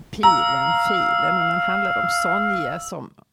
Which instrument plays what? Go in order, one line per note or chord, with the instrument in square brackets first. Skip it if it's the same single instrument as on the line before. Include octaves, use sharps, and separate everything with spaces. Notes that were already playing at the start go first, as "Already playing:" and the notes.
[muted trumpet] F5 [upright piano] A#5 [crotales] E6